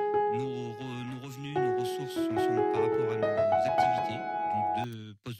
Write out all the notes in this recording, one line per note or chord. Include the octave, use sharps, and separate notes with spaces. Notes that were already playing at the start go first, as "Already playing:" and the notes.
Already playing: G#4
G#4
F#4
E4
F#4
G#4
A4
A4
D#5
E5
F#5
G#5
F#5
G#5
G#5